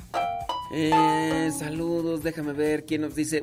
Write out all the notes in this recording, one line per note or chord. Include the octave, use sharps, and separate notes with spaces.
A#3 E5 G5
B5
G#4 A#4 A5
C#4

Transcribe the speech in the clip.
Eh, saludos, déjame ver quién nos dice.